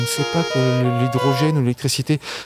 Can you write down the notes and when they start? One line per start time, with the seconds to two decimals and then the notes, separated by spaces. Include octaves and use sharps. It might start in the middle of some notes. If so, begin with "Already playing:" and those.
Already playing: A#4
0.16 F4 G#4
0.49 B4 D#5
0.83 C#5 F5
1.16 B4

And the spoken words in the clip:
ne sait pas que l'hydrogène ou l'électricité,